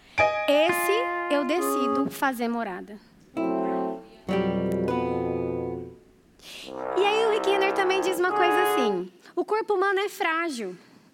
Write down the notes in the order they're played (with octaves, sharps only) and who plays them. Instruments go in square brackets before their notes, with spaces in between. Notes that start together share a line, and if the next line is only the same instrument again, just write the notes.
[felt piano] D#5 G#5 D7
[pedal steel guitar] F4
[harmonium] C#4 G#4
[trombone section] F#3 A3 C4 [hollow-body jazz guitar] E4
[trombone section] F2 B2 [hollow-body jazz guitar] F#3 G3 G4
[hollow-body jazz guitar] B3 B4
[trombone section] C2
D3 F#4 G#4